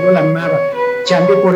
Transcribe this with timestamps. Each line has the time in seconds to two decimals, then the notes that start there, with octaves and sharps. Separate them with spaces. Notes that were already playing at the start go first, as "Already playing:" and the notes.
Already playing: C#5
0.40 C#5
0.74 B4
1.08 C#5